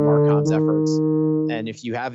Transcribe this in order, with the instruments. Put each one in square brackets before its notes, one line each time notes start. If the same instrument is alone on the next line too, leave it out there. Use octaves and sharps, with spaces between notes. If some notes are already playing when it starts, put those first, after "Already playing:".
Already playing: [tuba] D3
D#3